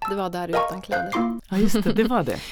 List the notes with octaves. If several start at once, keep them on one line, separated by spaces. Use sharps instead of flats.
A5 E6
A#4 D#5 F5 G#5 A#5 C#6
C5 F5 F#6 G6
A#3 E4 F4 C6 D6 C7